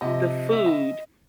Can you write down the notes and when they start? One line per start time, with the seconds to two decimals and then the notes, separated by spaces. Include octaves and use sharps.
0.01 C3 F3 D#5
0.52 E5
0.66 D#5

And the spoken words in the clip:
the food,